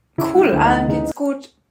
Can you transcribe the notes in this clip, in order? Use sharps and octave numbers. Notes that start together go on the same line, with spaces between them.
C#3 E4
G3
E4
D2
D#4
E3
C#3 D#4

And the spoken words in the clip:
cool, allen geht's gut,